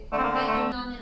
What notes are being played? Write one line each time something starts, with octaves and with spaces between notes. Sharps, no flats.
D3 A3
C4
A#3
C4
A3